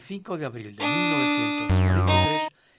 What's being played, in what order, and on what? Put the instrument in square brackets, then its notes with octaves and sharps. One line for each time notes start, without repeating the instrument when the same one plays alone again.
[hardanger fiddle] D4 D#6
[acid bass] F#2
[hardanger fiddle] D#4